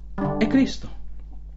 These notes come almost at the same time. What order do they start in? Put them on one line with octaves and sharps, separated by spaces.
G3 D4 D3